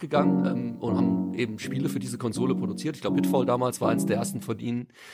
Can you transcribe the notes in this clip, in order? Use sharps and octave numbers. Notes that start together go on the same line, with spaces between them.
C#3 F#3 A#3 D4
G2 F#3 A#3 C#4 E4
C#3 G3 B3
D3 F#3 A#3 E4
D3 F#3 C#4 E4
C#3 E3 G3 C#4